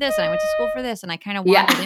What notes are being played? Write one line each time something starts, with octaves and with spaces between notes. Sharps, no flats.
D#5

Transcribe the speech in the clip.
this and I went to school for this and I kind of wandered yeah.